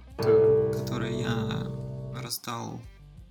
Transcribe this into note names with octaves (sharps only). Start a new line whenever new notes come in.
C2 A2